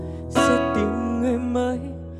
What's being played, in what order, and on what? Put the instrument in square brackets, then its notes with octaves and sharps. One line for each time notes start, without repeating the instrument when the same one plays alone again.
[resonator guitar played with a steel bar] B3 C#4 E4 C#5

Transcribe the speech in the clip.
sẽ tìm người mới.